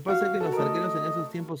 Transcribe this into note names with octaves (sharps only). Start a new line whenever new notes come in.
F#4 F5
F#4
A4
F#4
A#4
A3 A4 D#5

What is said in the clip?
pasa es que los arqueros en esos tiempos